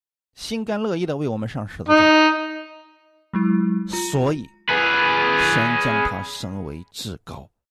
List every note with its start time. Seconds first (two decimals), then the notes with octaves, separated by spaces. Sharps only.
1.88 D#4
3.34 F#3 G#3 E4
3.93 F4 A#5
4.69 G#4 B4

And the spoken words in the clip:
心甘乐意的为我们上十字架呀。所以，神将他升为至高，